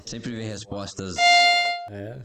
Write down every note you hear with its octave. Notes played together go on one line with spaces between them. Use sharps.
F5